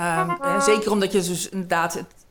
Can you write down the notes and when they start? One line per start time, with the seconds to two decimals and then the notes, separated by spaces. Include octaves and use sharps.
0.16 F#4
0.29 F4
0.42 C#4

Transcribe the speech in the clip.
Um, zeker omdat je dus inderdaad het